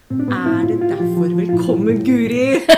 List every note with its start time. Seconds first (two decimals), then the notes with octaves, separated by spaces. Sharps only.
0.10 A2 C4
0.20 D4
0.28 A2 B3
0.37 C4
0.45 A2 E4
0.63 A2 F4
0.81 A2 F4
0.92 G4
1.00 F3 F4
1.17 F3
1.35 F3
1.49 F4
1.53 A2 E4
1.72 A2
1.89 A2
2.07 A2
2.25 A2